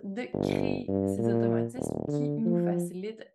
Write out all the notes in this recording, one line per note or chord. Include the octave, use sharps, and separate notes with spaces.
G1
G2
A#2
D#1
D3
F3